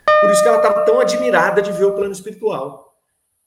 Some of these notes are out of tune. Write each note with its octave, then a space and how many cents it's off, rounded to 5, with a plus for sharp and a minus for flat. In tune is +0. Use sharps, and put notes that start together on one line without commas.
D#5 -40